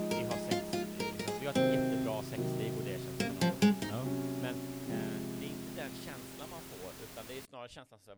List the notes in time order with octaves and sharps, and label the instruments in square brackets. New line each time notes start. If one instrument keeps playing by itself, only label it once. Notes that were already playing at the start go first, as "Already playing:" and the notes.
Already playing: [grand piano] F3 G#3 D#4
[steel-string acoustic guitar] A#4
G#4
F4
[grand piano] F3 G#3 D#4 [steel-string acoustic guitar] F4
[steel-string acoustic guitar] A#4
A#4
G#4
[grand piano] C3 D#3 F#3 [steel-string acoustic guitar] C4
[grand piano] C3 D#3 F#3
[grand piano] C3 F#3 C#4 [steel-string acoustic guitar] A#3
[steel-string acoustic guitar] F3
G#3
D#4
[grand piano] C3 F#3 C#4
C3 F3 G#3